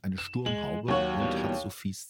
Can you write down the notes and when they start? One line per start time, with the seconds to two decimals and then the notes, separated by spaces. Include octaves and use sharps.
0.18 E7
0.46 G#3 F#7
0.88 D#2 F#3 F#4 C#5
1.20 B2 E3 G3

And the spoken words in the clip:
eine Sturmhaube und hat Sophies